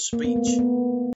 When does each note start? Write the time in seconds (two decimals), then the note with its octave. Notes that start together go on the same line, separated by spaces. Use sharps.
0.13 A#3
0.24 B3
0.36 A3
0.47 B3
0.59 B3